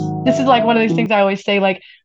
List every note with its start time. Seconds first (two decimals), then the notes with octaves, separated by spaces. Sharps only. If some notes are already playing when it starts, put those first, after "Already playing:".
Already playing: G#2 D#3 F#3 F#5
0.26 E5
0.57 E5
0.89 E3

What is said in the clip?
this is like one of these things I always say, like